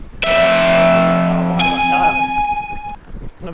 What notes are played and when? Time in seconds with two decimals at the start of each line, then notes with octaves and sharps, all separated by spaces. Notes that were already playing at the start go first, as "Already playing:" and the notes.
0.24 F2 E5
1.61 G#5